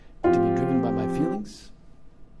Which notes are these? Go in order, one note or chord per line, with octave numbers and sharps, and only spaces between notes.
F3 C4 F4 G4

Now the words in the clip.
to be driven by my feelings?